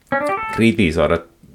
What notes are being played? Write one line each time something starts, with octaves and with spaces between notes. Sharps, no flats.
C#4
D4
G4
A4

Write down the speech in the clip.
kritisoida